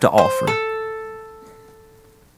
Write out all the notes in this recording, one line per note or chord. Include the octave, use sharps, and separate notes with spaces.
C5
A4